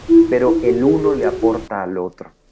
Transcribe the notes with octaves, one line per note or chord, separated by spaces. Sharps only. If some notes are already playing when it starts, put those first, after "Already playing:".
E4
E4
F#4
G#4
G#4
F#4
E4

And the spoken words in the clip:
pero el uno le aporta al otro.